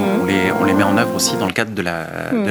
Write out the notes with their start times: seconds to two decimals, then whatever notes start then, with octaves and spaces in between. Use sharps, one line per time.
0.03 F3 A#3
0.31 A#3
0.45 A2 A#3
0.59 C4
0.73 D4
0.85 F3 C4
1.20 C4
1.27 F3 A#3